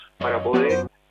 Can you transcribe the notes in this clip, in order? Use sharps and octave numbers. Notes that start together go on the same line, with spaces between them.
F#2 C#5 D#5
F3 B3 F#4 B4 C#5 D5
F#2 C5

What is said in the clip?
para poder